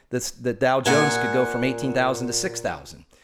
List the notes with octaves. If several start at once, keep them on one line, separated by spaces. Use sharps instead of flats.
A#2 F#5 G#5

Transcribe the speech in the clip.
that the Dow Jones could go from 18,000 to 6,000.